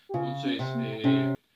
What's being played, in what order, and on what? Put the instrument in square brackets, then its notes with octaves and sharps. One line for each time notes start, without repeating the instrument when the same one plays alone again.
[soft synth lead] G4
[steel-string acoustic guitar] C#3 [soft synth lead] F4
[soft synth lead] C#4
[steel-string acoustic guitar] C3
[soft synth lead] A#3
[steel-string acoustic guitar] C3 [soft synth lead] C#4